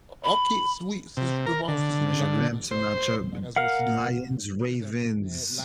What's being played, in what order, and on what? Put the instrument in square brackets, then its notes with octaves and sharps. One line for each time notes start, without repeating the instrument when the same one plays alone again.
[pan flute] B5
[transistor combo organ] C3
A#4
D3
C5
[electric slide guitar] A#4 F5 F#5